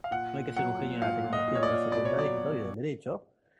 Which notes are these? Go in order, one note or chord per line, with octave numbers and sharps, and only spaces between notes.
F5
A#2 F#5
A#2
F#3 F#5
A#2
A#2 F5
A#2
D#5
A#2
C#5
D5
A#2
B2 D5
C#5
F#3 D5
B2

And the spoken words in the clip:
no hay que ser un genio de la tecnología para darse cuenta de esto y del derecho,